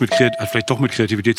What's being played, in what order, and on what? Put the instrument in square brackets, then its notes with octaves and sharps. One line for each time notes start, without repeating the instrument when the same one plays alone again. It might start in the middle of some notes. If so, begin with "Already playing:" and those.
[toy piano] E5